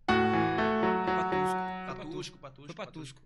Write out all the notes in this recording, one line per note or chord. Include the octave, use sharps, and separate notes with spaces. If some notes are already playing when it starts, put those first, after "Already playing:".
A2 F#4 F#5
E3
A3
F#3
F#3
F#3